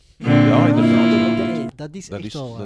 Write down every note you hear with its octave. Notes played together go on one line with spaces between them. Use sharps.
A#2 D3 C4
A#3 E4 F4